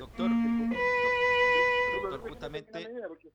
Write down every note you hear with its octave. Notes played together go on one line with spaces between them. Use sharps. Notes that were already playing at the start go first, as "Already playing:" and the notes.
A#3
B4